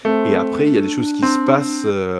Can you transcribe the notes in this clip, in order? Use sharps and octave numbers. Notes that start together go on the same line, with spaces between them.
A3 C4
D4
C4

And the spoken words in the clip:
Et après, il y a des choses qui se passent,